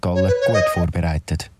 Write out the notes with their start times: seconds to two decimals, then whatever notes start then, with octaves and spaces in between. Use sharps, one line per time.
0.15 C#5
0.27 B4
0.41 C#5
0.53 D#5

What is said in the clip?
Gallen gut vorbereitet.